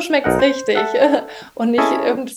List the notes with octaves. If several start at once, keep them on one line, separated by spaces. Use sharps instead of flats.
B1 D#4 A#4 F#5
C5
A4 E5 F#5
C#4 E4 G#4 A4 D#5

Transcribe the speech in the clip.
schmeckt's richtig und nicht irgend